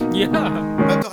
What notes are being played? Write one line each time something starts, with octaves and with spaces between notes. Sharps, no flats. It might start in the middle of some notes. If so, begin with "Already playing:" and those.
Already playing: B2 A#3 D#4
D#3 G#3 D#4
D#3 G#3 C#4